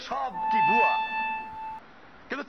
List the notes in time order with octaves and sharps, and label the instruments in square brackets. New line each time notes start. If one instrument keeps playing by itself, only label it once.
[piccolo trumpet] A5